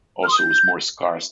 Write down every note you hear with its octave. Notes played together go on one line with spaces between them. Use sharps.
F6
C6
D#6
G6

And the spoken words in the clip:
also was more scarce.